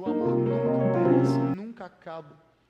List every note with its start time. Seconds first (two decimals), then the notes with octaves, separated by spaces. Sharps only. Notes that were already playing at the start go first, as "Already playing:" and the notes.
0.06 A#3 D#4
0.21 C3 F4
0.46 A#3 C#5
0.65 C3 D#5
0.81 F#3 C#5
0.94 F4
1.03 C3 C4
1.10 C#4
1.25 A#3